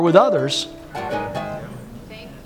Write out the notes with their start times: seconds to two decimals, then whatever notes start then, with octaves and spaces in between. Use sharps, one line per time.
0.07 D4
0.38 E4
0.95 A2 G3 F4 A#4 F#5 A5
1.10 G#3 D#4 A#4 B4 C#5 D5
1.35 D#3 G#3 C5 E5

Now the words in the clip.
with others.